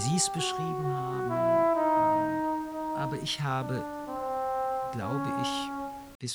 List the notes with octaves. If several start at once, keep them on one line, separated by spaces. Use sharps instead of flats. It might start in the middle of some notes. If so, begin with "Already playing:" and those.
Already playing: G4
F#4
F#4
E4
D#4
D#4
D4
C4
C#4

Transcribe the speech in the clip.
Sie es beschrieben haben, ähm, aber ich habe glaube ich, bis